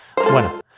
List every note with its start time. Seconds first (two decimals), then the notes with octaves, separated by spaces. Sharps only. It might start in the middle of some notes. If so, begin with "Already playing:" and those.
0.17 C5
0.20 A#4
0.23 G#3
0.26 A4
0.29 F4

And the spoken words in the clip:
Bueno,